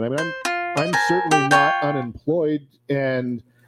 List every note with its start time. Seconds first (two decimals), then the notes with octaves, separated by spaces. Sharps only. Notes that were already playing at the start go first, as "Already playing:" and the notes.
0.18 C5
0.45 F4
0.77 D#5
0.93 A#4 C5 G#5 A5
1.31 G4 G5
1.51 F4 A4 C#5 G5